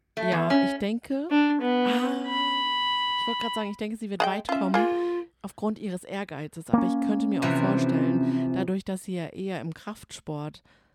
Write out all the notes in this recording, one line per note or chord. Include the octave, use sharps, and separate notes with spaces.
A3
E2
C#4
D4
B3
B5
G#3 F#5 G5
C#4 F4 E5
A#3 F4 G#4
A#3 C#4
C3 E3 F3